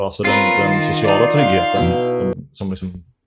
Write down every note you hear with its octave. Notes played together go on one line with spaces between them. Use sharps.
C4 C#4 F4 A#4 B4
D#3 F5
D#4 D5
F5 F#5 G6
B2 E4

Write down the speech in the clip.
Alltså den, den sociala tryggheten mm. som, som liksom